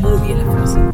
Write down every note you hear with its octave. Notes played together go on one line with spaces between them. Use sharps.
F2 G#3
A#3
C3 F3
C4
F4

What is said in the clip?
Muy bien la frase,